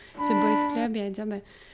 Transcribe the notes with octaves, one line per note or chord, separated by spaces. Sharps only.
D4 B5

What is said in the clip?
ce boys club et à dire bah,